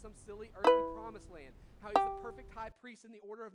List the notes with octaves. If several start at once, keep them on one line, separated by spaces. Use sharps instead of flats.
E4 B4
G4